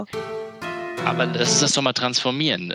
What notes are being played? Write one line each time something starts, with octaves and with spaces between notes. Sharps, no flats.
A3 G4 G5
F4 D#5 E5
B2 E3 F#3 E4 F4
C#3 F#3 A3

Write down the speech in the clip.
Ähm, aber lass uns das doch mal transformieren.